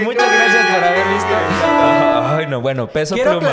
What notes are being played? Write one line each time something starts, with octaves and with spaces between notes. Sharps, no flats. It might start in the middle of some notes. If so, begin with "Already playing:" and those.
F#4 G4 G#5
F#2
D4 E4 E5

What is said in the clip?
Muchas gracias por haber visto. Ay, no, bueno, Peso Quiero Pluma.